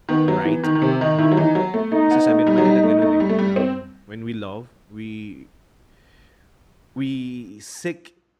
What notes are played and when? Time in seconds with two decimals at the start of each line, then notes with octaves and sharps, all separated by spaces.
0.09 D#3 B3
0.28 F#3
0.45 E3
0.64 D#3
0.75 D#3
0.82 C3 C4
1.01 D#3 D#4
1.18 D#3 E4
1.32 F#3
1.37 E3 D#4
1.55 F#3
1.74 A3
1.91 A3 D#4
2.11 B3
2.28 A3
2.47 G3
2.58 F#3
2.65 G3
2.83 A3
3.02 A3
3.20 G3
3.29 A3
3.39 G3
3.56 C4